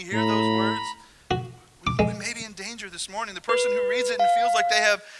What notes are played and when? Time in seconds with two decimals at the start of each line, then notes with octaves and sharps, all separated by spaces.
0.12 A2 A#5 B5
1.31 F#4
1.87 D6
1.99 G#3
3.49 B4
4.19 F5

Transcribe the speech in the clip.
hear those words we, we may be in danger this morning. The person who reads it and feels like they have,